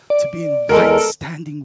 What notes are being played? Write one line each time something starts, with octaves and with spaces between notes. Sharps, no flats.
D5
E2 G#3 A4 A#4